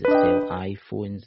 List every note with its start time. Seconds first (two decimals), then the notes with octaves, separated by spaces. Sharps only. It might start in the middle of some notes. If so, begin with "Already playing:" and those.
0.05 B4
0.08 D4
0.11 D#5
0.15 G5